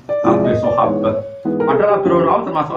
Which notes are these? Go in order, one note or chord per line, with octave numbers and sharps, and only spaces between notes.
D5
E2 C3 F3 G#3 D5
D#5
D5
G#2 E3 G#3 B3 C#5
G#2 E3 G#3 B3
A#4
A4
G#4
G4
F#2 D3 F3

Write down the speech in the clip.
Kabeh sahabat. Padahal Abdurrahman Rauf termasuk